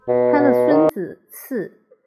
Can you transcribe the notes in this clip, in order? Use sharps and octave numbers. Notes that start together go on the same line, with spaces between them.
B2
B2
D#3